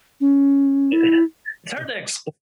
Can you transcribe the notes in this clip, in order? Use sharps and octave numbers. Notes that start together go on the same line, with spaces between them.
C#4
E4